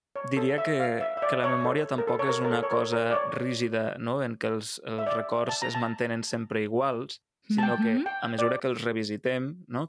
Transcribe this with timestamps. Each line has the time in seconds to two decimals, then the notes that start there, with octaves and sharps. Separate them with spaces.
0.16 C#5
0.37 A4
0.58 E5
0.80 F5
1.01 E5
1.17 E5
1.22 D5
1.44 C#5
1.65 A4
1.98 A#4
2.07 A4
2.19 C#5
2.29 A#4
2.45 A#4
2.51 A4
2.63 C#5
2.71 A#4
2.93 A#4
3.10 D5
3.14 C#5
4.98 E5
5.07 D5
5.49 A5
5.62 A#5
5.75 A5
7.58 A5
7.63 G5
8.06 G5
8.39 D5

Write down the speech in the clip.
diria que, que la memòria tampoc és una cosa rígida, no? en què els, els records es mantenen sempre iguals, sinó mm -hmm. que Mhm. a mesura que els revisitem, no?